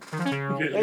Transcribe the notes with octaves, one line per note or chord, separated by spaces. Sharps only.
D#3
F3
C#4
C#3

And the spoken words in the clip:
É Beleza.